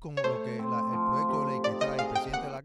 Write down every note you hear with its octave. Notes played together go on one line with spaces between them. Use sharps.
C#5
A3 C5
C4
F3
C3
D#4 D5
D#5
G#4 F5
G5
A#3 F#5